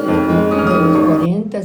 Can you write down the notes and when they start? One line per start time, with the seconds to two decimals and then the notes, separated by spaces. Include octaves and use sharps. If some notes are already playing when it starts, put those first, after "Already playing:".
Already playing: D#3 G#3 C#4 F6 F#6
0.08 F2
0.29 G#3
0.51 C#4 D#6
0.59 F6
0.67 D#6
0.74 D#3
0.95 G#1 C#6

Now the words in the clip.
de, los 40